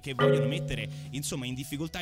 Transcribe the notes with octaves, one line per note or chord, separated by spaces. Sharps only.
D3 B3 G#4 C5 C#5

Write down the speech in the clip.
che vogliono mettere insomma in difficoltà